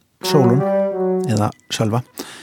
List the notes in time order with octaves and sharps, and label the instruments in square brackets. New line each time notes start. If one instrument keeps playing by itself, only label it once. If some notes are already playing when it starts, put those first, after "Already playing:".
[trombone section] F#3
G3
F#3